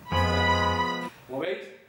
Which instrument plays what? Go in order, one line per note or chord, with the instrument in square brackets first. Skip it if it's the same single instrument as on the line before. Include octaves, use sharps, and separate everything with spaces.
[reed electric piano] F2 C5 G#5 [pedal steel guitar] F3 B3 [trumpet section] G#3 [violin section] B5